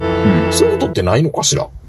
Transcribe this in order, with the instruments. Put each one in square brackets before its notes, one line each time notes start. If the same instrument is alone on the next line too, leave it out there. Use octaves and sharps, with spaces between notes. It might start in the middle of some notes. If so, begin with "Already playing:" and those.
Already playing: [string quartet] F2 E3 A4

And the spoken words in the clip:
うん。そういうことってないのかしら？